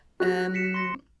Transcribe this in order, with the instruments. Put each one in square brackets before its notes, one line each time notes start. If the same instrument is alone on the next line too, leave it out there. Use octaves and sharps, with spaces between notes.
[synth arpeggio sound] F#4 [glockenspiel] F#6 A#6
[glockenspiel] B6 C#7 E7
C6 A#6 C#7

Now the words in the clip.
Um,